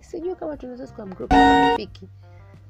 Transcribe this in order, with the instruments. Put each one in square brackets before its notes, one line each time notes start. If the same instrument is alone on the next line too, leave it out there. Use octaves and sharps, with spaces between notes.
[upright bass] C#4 [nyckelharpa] A#4 A#5 [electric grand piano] F#5